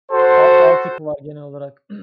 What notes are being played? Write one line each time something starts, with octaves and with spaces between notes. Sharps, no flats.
F#4 A4 C5